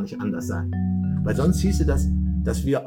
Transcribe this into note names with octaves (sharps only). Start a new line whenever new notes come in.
B3
F#2
F#3
D3
D2
D2
F#3
F3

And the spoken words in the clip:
nicht anders sein. Weil sonst hieße das, dass wir